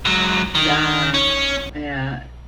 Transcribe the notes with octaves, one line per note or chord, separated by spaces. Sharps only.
G#2 F#3
D#3
C#4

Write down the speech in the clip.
da é,